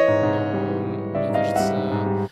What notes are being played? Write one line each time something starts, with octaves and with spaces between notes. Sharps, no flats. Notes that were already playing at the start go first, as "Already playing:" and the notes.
Already playing: E3 C#5 D#5
G#2
G#2
G#2
G3
E3
E3
E3
G3 D5 E5
G#2
D#5 F5
E3
G3 E5 F#5
G#2
G#2
G3